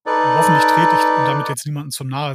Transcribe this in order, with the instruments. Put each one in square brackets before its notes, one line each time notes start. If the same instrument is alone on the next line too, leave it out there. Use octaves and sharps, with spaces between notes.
[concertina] D#4 A4 B4 D5